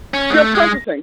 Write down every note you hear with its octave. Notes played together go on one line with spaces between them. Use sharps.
C#4
G#3
A3
G#3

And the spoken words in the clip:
You're apprenticing.